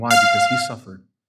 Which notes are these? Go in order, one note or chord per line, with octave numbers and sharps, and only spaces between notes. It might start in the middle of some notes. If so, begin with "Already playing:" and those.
F5